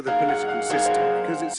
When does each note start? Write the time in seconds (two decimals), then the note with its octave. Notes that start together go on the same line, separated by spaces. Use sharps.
0.07 F#3 A#3 D#4 G#4 F5
0.29 F#5
0.48 F5
0.70 F#3 A#3 D#4 G#4
0.86 C5
1.01 C5